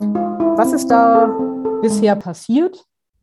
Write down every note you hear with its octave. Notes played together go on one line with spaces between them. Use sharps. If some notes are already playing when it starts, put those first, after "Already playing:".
Already playing: G#3
F4
E4
C4
C4
A4
C4
A4
G#3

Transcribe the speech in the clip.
Was ist da bisher passiert?